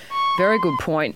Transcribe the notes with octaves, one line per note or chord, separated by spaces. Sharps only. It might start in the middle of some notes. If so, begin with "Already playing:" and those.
C#6
C6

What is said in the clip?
Very good point.